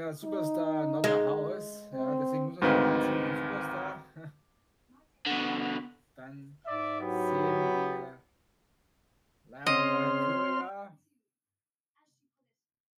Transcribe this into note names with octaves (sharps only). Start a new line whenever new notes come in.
D#4
G#3
C4
D2 G#2 D#3 C4 B4 F5
B2 D3
G#2 D5 E5
F#3 B3 E4 G4
C#3 C4 C#5 D#5 C6 F6